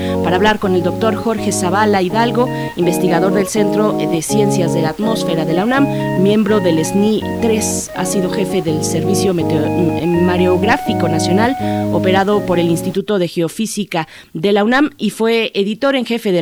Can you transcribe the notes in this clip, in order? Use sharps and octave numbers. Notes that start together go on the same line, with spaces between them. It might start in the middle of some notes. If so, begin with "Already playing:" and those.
Already playing: F#2 F#3 A#3 C#4
C#5
A#4
A#4
G#4
G#2 F#3 C#4 F#4
G#4
F#4
G#4
G#2 G#3 D#4 F#4
F#4
G#4
C#3 A#3 D#4 G#4
A#5
D#3 F#3 A#3 D#4 G#5
F#5
C#5
D#3 G#3 D#4 G#4
F#4
C#3 G#3 C#4 G#4
A#4
D#3 F#3 C#4 D#5
C#5
D#5
F#5
F#5
C#3 G#3 D#4 G#5
A#5
A#2 F#3 C#4 A#5
A#5
G#5
F#2 F#3 A#3 D#4 A#5
G#5
G#5
D#5
D#3 F#3 C#4 F#5
C#5
D#5
A#4
F#4
G#2 D#3 F#3 A#3 G#4
F#4
G#2 D#3 A#3 D#4 G#4
G#5
G#5
G#5
F#2 F#3 D#4 A#5
G#5
F#5
G#2 F#3 D#4
G#2 G#3 D#4
A#2 F#3 C#4 D#5
G#5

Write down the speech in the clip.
para hablar con el doctor Jorge Zavala Hidalgo, investigador del Centro de Ciencias de la Atmósfera de la UNAM, miembro del SNI 3, ha sido jefe del Servicio Meteorográfico Nacional, operado por el Instituto de Geofísica de la UNAM y fue editor en jefe de